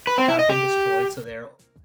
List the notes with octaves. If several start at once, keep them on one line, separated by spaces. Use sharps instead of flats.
B4
C4
E4
D#5
G4